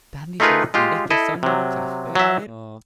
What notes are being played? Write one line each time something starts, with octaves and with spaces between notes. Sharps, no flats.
A3 D#4 F4 G#4 A#4 B4
G#3 F4 G4
E4 A4 D#5
C3 F#3
F#3 E5